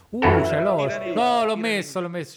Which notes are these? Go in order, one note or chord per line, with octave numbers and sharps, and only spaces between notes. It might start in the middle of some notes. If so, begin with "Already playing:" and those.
F#2 E3 C#4 F#4 A4 B4
E5
E5
E5
C#5
E5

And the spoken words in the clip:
Uh, Vabbè, ce l'ho. No, l'ho messo, l'ho messo.